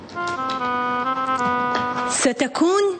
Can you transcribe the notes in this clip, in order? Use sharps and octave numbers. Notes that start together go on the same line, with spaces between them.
F4
C4
B3
C4
C4
C4
B3
B3